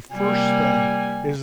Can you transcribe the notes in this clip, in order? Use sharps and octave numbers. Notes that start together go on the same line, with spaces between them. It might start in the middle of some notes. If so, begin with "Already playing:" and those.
C3 G3 A#3 G#5